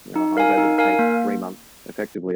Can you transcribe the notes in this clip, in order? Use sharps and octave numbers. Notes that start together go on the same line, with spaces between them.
D#4
A#4 F5 G#5
D#4
A#4 F5 G#5
A#3